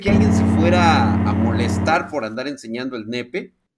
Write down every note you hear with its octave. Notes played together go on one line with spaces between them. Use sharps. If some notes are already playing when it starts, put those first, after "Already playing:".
F#2 A2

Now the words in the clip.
que alguien se fuera a molestar por andar enseñando el nepe